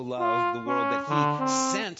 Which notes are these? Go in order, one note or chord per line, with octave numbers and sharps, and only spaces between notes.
F4
C#4
D3
C4